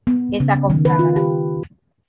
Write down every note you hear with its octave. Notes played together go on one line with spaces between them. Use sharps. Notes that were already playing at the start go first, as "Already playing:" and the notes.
B3
C#3
D#3
B4
F4
G4